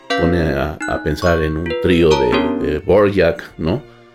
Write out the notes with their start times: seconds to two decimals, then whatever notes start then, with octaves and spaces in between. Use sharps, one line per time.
0.10 C#4 B4 F5 G6 B6
0.81 D#4 F#6
1.22 C#6 G6
1.66 F4 B4
2.11 A#4 C#5 A5 A#5
2.32 B3 C#4 D4 G4 A#4 C#5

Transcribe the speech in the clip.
pone a, pensar en un trío de, de Borjak, ¿no?